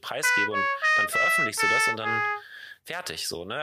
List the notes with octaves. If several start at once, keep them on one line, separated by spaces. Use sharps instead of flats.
B4
C#5
D#5
E5
A4
G#4